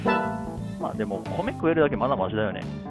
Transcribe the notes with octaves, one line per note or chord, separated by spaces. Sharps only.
G3 A#3 A#4 B4 E5 A5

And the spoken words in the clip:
まあでも、米食えるだけまだマシだよね。